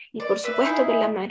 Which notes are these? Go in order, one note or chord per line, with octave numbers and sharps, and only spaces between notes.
D5
B4 E5
D#4 E4 G#4